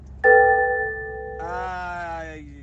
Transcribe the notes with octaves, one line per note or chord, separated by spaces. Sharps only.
A4 B4 G5 A6